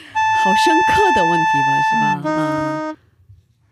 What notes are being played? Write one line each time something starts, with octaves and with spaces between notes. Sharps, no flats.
A5
D#4